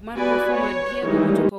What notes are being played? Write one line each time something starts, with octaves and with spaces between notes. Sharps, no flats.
B3 F#4 B4 D5 G#5
C#5
D#3 E3 G3 G#3 A#3 D#4